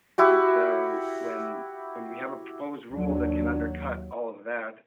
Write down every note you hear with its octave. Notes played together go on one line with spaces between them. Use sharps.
E4 F#4 G4
D#2 F#3 D4